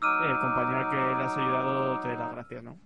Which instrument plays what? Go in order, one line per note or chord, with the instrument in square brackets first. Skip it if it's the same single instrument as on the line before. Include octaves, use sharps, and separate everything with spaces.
[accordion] F#3 D#4 [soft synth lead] D6 [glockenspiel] E6 F6 D#7